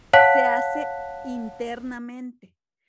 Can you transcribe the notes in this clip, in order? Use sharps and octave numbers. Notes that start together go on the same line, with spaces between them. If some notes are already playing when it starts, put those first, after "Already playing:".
C#5 F5 F#5 A5 F#6 B6